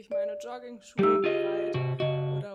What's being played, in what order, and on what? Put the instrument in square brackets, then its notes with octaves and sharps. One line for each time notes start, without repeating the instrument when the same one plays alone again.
[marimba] D5
[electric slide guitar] G3 A3 D#4 [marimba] G4 E6
[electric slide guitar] F4 G#4 D#5
C3 F#4
[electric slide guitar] C#3 F#4 [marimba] D#5